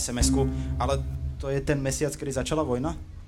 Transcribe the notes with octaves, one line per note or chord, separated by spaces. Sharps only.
C#2 C3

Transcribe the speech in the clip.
SMS-ku, ale to je ten mesiac, kedy začala vojna?